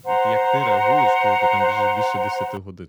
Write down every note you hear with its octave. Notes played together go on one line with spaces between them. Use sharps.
C5 F#5 A#5 C6